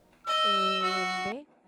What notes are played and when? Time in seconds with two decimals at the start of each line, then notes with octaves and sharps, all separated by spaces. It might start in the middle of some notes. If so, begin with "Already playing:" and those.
0.27 D#5 E6
0.83 F#4